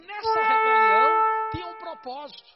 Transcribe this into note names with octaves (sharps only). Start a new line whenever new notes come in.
A4